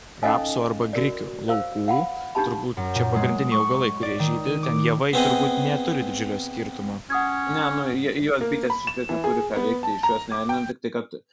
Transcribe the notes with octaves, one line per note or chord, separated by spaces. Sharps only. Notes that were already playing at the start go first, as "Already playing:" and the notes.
C#4 D#4 A4 D#5 F5 G#5
F#4 A#4 D5
C5 F5 E6
F5 F#5 B5
D4 D#4 G4 A5 B5
F#2
A#2
G#3
C#6
D5
D#3
D#7
D6
B3 C4 G#4 D#5
C#4 F#5 D#6 G#6
A#3
B5
E7
E3
G#4
B3
A5
A#5
D6
G5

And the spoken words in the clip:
rapsų arba grikių laukų, turbūt čia pagrindiniai augalai, kurie žydė, ten javai turbūt neturi didžiulio skirtumo. Ne, nu, jos bitės iš esmės neturi ką veikti, iš juos nerina, tik tai, kad,